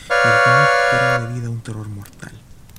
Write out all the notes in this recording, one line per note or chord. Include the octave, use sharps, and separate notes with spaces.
B4 C#5 D5 F5 C#6 F6